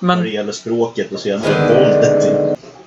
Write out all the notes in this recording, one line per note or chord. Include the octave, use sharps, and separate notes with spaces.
D3 D#3 G#3 B3